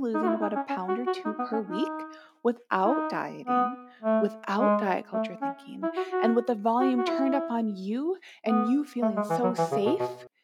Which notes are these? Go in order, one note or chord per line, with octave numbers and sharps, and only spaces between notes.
D#4
F#4
E4
D#4
C#4
C#4
F#4
F#4
D#4
B3
C#4
D#4
E4
D#4
B3
A3
G#3
A3
C#4
E4
F#4
F#4
F#4
F#4
E4
B3
A3
G#3
E3
F#3
E3
C#3
B2
B2